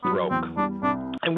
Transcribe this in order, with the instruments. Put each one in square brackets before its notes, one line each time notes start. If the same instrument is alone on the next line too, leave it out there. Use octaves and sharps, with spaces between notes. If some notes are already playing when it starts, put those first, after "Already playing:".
[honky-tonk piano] F#3 [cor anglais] B3
[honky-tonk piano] E2 [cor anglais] C4
[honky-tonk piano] G3 [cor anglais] D4
[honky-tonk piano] C2 [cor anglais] D4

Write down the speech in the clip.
broke, and